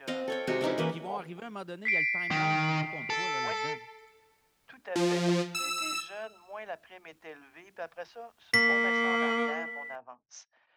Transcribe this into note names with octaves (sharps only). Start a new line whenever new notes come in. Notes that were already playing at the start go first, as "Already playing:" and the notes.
C4 D#5 F5
A4 C#5 G5
C3 G#3 D#4 F#4
G#3 C#4 D#4 E4
E3 A#3 B4
B6 C7 D7
D#3
A4
F3
E6
A#3 B6